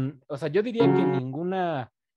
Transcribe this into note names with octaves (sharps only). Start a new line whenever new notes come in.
C#3 F#3